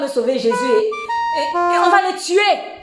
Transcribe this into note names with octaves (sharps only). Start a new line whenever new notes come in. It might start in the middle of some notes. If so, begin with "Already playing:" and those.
B4
D6
A#5
F4